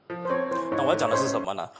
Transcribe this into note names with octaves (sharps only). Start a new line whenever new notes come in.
F3
C5
C4 C#5
E3 C5
G#2 C#5
A3
C#5
C#4 C5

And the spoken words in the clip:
我要讲的是什么呢？